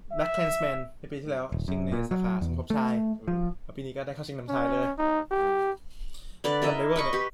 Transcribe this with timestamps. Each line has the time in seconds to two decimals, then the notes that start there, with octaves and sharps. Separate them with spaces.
0.11 E5
1.52 D#1
1.68 F#2
1.92 A#2
2.11 F#3
2.41 E2
2.70 A3
3.28 F3
4.49 C#4
4.98 D#4
5.31 G4
6.44 D3 B4 D5
6.62 E4 A#4 D#5 E5
6.96 D#5 B5 C#6
7.13 G4 B4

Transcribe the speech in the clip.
BlacKkKlansman ในปีที่แล้ว ชิงในสาขาสมทบชายอืมแล้วปีนี้ก็ได้เข้าชิงนำชายเลย อืม Adam Driver เนี่ย